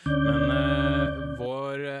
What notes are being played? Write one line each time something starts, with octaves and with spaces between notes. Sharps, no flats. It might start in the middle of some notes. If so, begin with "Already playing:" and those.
D2 D3 C#4 D5 G6